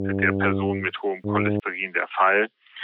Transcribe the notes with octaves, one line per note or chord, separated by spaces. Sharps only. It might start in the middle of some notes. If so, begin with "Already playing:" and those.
Already playing: G2
G#2